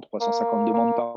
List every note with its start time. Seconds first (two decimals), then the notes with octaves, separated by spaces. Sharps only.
0.21 A#3
0.74 A#3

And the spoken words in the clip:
350 demandes par